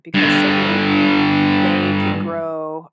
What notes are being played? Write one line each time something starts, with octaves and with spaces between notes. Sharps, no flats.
G2 D3